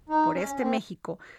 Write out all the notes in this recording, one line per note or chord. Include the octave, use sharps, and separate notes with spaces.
D#4
C#4
C#4
C4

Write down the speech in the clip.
por este México,